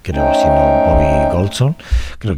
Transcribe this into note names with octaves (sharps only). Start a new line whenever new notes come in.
A3 C4 C#4 D#4 G5